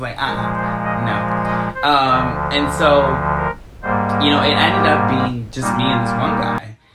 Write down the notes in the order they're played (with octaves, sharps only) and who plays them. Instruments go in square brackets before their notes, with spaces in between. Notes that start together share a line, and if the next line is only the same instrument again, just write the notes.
[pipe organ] A#2 F3 G#3 A#4
C5
D#5
D#5
D#5
C5
D2 D3 F3 D#5
F5
A#4
G#2 G3 A#3 C5
A#4
G4
A#2 G3 A#3 D#4
F4
D#4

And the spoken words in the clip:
like, uh, uh no. Um, and so, you know, it ended up being just me and this one guy.